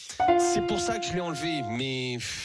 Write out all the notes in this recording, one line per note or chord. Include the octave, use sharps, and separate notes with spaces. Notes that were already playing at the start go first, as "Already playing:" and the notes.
F#5
F4 F5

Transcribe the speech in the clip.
C'est pour ça que je l'ai enlevé. Mais